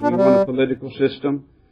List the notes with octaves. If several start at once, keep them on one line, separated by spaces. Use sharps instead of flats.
D4
F3
G3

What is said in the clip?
We want a political system